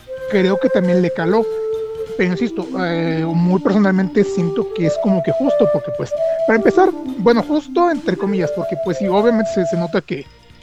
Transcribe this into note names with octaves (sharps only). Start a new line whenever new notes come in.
C5
A4
G4
E4
C4
D4
C4
E4
D4
D4
D4
D4
D4
G4
A4
D5
E5
E5
E5
D5
D5
E5
E5
G4
E4
D4
C4
D4
C4
D4
E4
G4
A4
D5
E5
E5
C5
D5
E5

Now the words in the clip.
creo que también le caló. Pero insisto, eh, muy personalmente siento que es como que justo, porque pues, para empezar, bueno, justo entre comillas, porque pues sí, obviamente se nota que